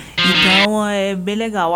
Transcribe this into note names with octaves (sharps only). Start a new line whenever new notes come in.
F3
D#3
E3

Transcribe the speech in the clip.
Então é bem legal.